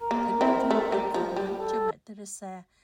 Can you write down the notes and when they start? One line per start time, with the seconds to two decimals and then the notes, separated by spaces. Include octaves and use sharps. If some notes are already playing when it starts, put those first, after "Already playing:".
Already playing: A#4
0.11 A#3
0.41 C4 E4
0.71 A3
0.92 G3
1.14 F3
1.36 G3
1.59 A4